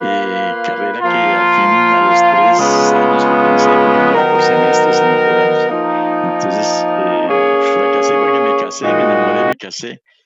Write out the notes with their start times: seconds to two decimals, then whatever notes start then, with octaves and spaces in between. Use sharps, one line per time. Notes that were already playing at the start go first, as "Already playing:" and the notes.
Already playing: A#3 F4 B4
1.01 F3 A#3 F4
2.57 C#3 G#3 B3 F4
4.12 D#3 F#3 B3 D#4 A#4
5.69 F3 A#3 D#4
7.25 A#3 C#4 G#4 C#5
8.81 A#2 G#3 D#4 F#4